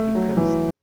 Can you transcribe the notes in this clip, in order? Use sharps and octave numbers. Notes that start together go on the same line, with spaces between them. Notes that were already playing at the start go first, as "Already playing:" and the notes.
Already playing: A3
F#3
E3